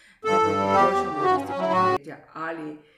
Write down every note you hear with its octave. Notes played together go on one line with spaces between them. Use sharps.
G2 A4
G2
G3
E2 G4
E2
C#3
G2 F#4
C#4
F#3
C#4
F#3 E4
A2 F#4